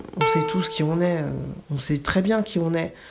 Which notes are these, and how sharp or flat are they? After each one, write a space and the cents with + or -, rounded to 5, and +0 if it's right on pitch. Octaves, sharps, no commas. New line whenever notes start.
A4 +25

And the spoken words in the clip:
on sait tous qui on est. On sait très bien qui on est.